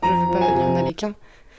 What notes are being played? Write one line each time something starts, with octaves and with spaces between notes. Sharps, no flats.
F2 A#5
F3
G#5
C3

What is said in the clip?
je veux pas, il y en avait qu'un,